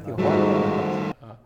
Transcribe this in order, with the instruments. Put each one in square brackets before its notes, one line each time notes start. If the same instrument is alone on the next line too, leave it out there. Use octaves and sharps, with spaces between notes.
[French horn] G#2 [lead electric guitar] D#3 A3 [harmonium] F3 F#4 [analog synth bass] G3